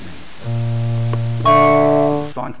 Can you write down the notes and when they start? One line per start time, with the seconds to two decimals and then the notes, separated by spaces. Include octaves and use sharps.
0.40 A#2
1.46 D3 E5 C#6